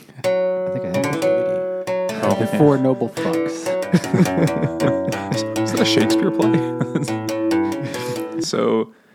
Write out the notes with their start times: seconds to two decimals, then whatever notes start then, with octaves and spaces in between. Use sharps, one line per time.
0.24 F#3
0.94 C#3
1.04 D3
1.13 E3
1.22 F#3
1.87 F#3
2.09 A3
2.23 F#3
2.30 G3
3.17 E3
3.33 D3
3.66 F#3
3.82 G2
4.04 F#2
4.25 F#2
4.47 E2
4.80 F#2
5.12 G2
5.34 A2
5.56 A2
5.77 A2
6.00 G2
6.10 A2
6.42 B2
7.08 A2
7.29 A2
7.51 G2
7.72 C#3
7.94 B2
8.16 A2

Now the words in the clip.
I think I have that DVD. Oh, the yeah. four noble fucks. Is that a Shakespeare play? so,